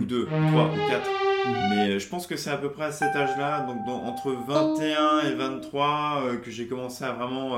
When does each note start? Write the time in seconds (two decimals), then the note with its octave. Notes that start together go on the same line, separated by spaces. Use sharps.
0.24 D#3
0.68 G#4
0.97 G4
1.51 F#5
3.02 G5
4.55 D#4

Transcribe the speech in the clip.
ou deux, ou trois, ou quatre. Mhm. Mais je pense que c'est à peu près à cet âge-là, donc dans- entre 21 et 23, euh, que j'ai commencé à vraiment.